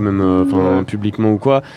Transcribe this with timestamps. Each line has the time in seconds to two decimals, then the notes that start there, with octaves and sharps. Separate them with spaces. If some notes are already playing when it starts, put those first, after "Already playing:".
0.22 C#4
0.38 C#4
0.55 A#4